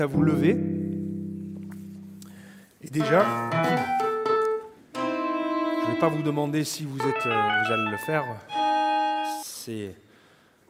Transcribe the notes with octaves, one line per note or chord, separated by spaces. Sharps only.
G2 E3
A3
A#2
E3
B3
G5
A4
A4
C4 D#4 E4
A4
E5
G#4
F#5
E5
A5
D#4 G#5